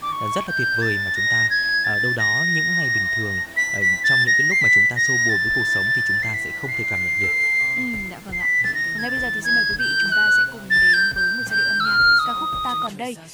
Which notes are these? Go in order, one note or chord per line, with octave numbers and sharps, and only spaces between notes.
D6
C#6
G6
A6
A#6
G#6
A6
A#6
B6
B6
A6
A#6
C7
B6
A#6
A6
C7
B6
C7
C7
B6
A6
A#6
G#6
A6
G#6
G6
F#6
A6
G6
G6
G6
E6
F6
D#6